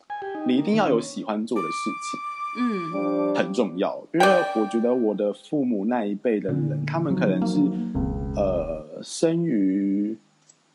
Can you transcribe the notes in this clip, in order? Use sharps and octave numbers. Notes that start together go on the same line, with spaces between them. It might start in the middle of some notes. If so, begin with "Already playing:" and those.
G#5
G4
D#4
A#3
D#3
C#4
D6
F3 G3 D4
D5 G5
A#2 D3
D#3 F3 F#3
A#3
E1 C#2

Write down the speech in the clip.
你一定要有喜欢做的事情，嗯，很重要，因为我觉得我的父母那一辈的人，他们可能是呃，生于